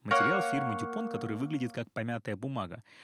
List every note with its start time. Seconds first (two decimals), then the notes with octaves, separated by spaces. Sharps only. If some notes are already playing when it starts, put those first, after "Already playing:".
0.11 A#3 C#5 F#5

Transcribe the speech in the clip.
Материал фирмы Дюпон, который выглядит как помятая бумага,